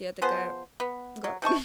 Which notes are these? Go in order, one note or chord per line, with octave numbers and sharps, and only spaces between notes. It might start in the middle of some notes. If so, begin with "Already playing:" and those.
F3 B3 G#4 C5
B3
F#3
C3 D#4 A5 C#6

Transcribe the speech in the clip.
Я такая, го.